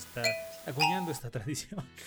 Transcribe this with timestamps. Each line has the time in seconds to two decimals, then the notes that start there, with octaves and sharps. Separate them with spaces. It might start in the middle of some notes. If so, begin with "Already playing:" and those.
0.24 E5 D7 D#7
0.80 G5 G#5 A#5 E7